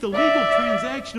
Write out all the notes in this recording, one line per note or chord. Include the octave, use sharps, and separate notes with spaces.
D5 E5